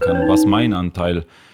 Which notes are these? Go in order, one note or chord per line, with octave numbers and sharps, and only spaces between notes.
B4
C#4
C#5
D#4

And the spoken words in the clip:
kann, was mein Anteil